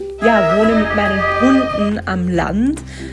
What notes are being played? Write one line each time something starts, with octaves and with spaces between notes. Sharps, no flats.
G#4 E5
A#4
G4
E4
D#4 D#5
G#4
G4
G#4
G4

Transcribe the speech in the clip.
ja, wohne mit meinen Hunden am Land